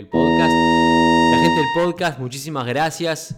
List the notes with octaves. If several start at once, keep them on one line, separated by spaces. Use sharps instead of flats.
E2 A#5